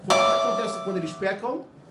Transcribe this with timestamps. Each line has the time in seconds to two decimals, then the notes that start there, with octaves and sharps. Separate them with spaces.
0.10 C#5 E5 D6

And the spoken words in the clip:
O que acontece quando eles pecam?